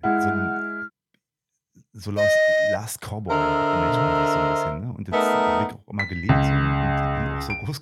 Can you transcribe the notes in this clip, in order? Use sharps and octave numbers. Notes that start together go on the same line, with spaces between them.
G#3 E4 F#5 F6
D#5
D3 A#4 C5 D#5 E5
A3 B3 D#4 A#4
B6
C#2
D7